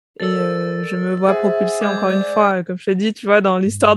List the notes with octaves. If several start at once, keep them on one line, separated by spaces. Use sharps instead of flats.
A4 A#4 D5 E6 A6
G#4 C5 E5 F#5 G#5
G#3 D6 G6 G#6
D5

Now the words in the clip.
Et je me vois propulser encore une fois, comme je te dis, tu vois, dans l'histoire